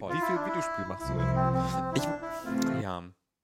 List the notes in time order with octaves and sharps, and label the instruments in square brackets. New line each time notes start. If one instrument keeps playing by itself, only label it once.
[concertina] F4
E4
D4
E4
[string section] C2 C3 F3 [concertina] E4
[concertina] E4
C4
C4
C4
E4
D4
E4
[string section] C3 E3 A3 C4 [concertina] F4
[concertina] F4